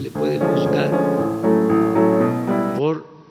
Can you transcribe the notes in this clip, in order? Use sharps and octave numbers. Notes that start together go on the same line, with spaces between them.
D2
D3 F3 G#3 C#4
D2
D3 F3 G#3 C#4
A1
A2 F#3 A3 C#4
A1
A2 F#3 A3 C#4
B2
G3 B3 E4